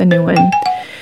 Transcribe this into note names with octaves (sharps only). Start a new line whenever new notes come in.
C5
G5
G#5
F#5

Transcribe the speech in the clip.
a new one.